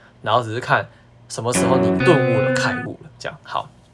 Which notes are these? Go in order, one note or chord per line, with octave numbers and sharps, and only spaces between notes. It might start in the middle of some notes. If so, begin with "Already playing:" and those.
F#2 E3 F#3
C3 B3 C4